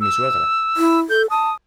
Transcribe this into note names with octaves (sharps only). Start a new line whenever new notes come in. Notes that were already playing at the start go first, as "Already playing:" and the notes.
E6
E4
A4 G6
A5 D#6